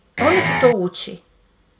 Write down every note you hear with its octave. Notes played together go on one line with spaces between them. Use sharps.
F#2
A2
E2